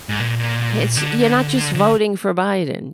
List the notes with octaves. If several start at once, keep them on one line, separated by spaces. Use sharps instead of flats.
G#2
A#2
D3
D3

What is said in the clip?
It's you're not just voting for Biden.